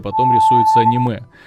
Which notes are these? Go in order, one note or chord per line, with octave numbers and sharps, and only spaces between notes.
A5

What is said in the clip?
потом рисуется аниме